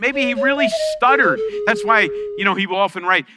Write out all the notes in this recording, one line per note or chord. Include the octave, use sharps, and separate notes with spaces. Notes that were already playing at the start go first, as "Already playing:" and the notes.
C#5
C#5
E5
E5
D#5
A4
C5
A4
G#4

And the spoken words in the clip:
Maybe he really stuttered. That's why, you know, he will often write.